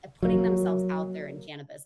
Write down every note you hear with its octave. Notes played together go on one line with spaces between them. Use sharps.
F#3 A#3